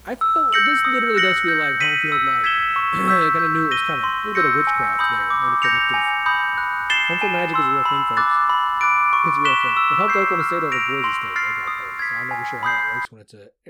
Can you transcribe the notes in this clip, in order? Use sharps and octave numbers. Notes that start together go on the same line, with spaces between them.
E6
G6 A#6 C#7 F#7
D#6
F#6 A#6 C#7 F#7
G6
B6 D#7 F#7
E6
G#6 B6 E7 G7
C#6
E6 G6 B6
G6
A#6 D#7 G7
C6
E6 G6 A#6 C#7
G#5
B5 D#6 G6
D6
G6 A#6 C#7 F7
G#5
B5 D#6 G6
F#6
A6 C7 E7 G7
G#5
C6 E6
B5
D6 F#6 A6
B5
D6 F#6 A6 D7
C#6
F#6 B6 E7 G7
E6
G6 C7
F6
A#6 D7 F7
C6
F6 A6 C7
D#6
G#6 B6
G#5
B5 D#6 G6 C7